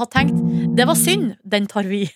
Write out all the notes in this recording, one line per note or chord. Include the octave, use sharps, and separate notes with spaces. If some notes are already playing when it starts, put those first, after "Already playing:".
E3 F3 A3 A#3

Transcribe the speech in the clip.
ha tenkt det var synd, den tar vi.